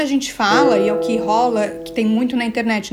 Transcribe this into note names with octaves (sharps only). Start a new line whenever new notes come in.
E3 F4 E5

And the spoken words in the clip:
a gente fala, e é o que rola, que tem muito na internet,